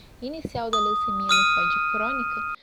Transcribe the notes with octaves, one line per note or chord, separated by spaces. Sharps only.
D#6
D#6 F6 D#7